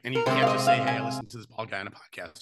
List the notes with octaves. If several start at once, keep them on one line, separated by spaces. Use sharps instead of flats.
A#4
C3 G#3 C4 C5
F5
D#5
F5
G#5